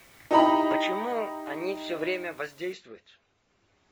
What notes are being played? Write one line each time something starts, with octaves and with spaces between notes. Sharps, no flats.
D#4 E4 G4 D#5 A#5 B5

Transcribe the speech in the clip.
Почему они все время воздействуют?